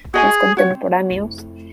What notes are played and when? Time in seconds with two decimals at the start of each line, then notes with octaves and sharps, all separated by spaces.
0.14 F#4 G#4 D#5 G#5
0.57 F#4 C#5